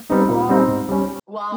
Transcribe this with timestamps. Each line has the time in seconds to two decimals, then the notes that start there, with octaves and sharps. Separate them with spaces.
0.10 G3 C4 D#4
0.29 A#2
0.49 G3 C4 D#4
0.68 G#2
0.89 G3 C#4